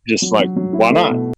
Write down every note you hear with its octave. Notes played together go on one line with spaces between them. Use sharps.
F#3
F#3
F#3
E4
A3
B2